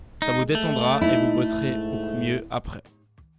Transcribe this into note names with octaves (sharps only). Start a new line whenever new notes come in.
G#3 D#4
A3
D#4 E4
G#2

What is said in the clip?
Ça vous détendra et vous bosserez beaucoup mieux après.